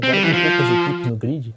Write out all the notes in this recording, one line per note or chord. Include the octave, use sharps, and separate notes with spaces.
C4
G3
E3
F3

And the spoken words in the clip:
Agora tem poucas equipes no grid.